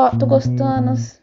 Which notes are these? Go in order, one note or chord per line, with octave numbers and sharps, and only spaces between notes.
A#2
B2
A#2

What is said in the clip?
tô gostando,